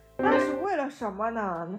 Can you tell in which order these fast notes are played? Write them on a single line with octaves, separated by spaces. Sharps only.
C4 G4 D4 C5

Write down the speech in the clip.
那是为了什么呢？